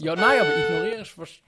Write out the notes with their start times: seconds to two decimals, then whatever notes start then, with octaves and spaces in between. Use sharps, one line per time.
0.16 A4 F#5